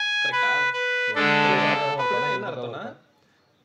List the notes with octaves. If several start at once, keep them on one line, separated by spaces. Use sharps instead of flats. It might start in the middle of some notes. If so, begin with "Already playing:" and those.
Already playing: G#5
B4
B4
D3 G#3 D4 A4
A4
B4